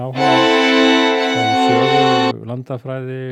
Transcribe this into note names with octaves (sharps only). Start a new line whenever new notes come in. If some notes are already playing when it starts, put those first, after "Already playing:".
C4 E4 A4 F#5
F#5
C4 F#4 A4
F#5